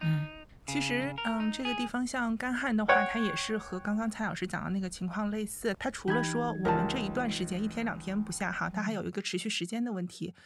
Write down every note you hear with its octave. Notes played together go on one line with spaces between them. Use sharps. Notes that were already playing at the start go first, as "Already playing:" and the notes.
D#4
C#3
A#4
D#4
G#4
C#5 F#5 G5
E3 D#4 G4 B5 G#6
C#2 F4 G4 A#4 A5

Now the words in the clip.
嗯？嗯，其实，嗯，这个地方像干旱的话，它也是和刚刚蔡老师讲的那个情况类似。它除了说我们这一段时间一天两天不下哈，它还有一个持续时间的问题。